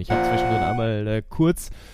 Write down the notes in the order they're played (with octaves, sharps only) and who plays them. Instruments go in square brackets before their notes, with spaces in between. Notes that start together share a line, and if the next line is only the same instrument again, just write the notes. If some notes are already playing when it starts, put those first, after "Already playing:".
[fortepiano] A#2 [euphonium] F3 [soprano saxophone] F#5